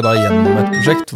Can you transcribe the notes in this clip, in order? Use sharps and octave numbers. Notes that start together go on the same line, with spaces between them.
E6
E5
A3
G4
G3
A#6
E4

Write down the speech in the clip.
jeg da gjennom et prosjekt